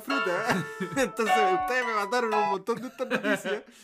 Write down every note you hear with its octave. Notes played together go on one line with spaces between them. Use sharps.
E4 A4 C#6 F6
D4 C#5 F#5
B5
B4 E5 G#5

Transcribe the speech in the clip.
fruta. Entonces ustedes me mandaron un montón de estas noticias